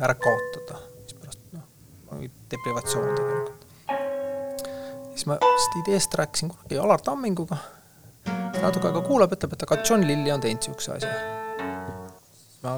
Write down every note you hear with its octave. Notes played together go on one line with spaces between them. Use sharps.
B4 C6 A6
C6
C3 G#4
C4 C#5 G#5
B4 A5
F#3 A#3
B2 E3 F#3 G#3 F#4 C#5
A3
A3
F#2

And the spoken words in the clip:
ära kaotada, mispärast noh, deprivatsioon tegelikult. siis ma sellest ideest rääkisin kunagi Alar Tamminguga, siis ta natuke aega kuulab, ütleb, et aga John Lilly on teinud niisuguse asja. ma